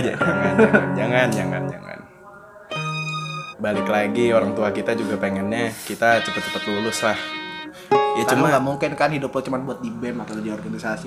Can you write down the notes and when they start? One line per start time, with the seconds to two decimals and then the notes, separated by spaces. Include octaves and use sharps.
0.21 C#3 F#3 D5 F6
2.71 D#3 D#5 D#6
3.74 G3 C#4 A#4 D5
6.12 D#4 D#5
7.91 G#4 C#5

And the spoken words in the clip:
Jangan, jangan, jangan, jangan, jangan. Balik lagi orang tua kita juga pengennya kita cepet-cepet lulus lah. Ya Karena cuma nggak mungkin kan hidup lo cuma buat di BEM atau di organisasi